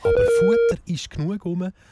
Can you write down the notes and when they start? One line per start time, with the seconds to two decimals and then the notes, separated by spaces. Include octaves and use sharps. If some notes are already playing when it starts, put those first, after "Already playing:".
0.05 A#4
0.17 B4
0.28 A#4